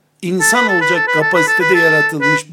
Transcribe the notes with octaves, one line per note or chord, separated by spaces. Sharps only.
A4
B4
A4
B4
A4
B4
A4
B4
A4
B4
A4
B4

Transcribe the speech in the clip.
insan olacak kapasitede yaratılmış